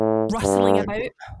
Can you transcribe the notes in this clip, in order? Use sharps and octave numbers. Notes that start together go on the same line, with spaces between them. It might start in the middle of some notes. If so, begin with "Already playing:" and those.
Already playing: A2
G2